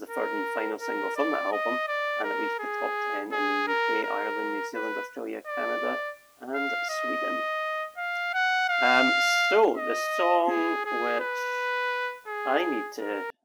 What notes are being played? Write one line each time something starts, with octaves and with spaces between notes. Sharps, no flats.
A#4
A#4
D5
D#5
D5
A#4
G#4
G#4
A#4
A#4
B4
D5
F5
D#5
F5
F#5
F5
D#5
G#4
G#4
B4
G#4
A#4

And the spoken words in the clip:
the third and final single from that album, and it reached the top 10 in the UK, Ireland, New Zealand, Australia, Canada, and Sweden. Um, so, the song which I need to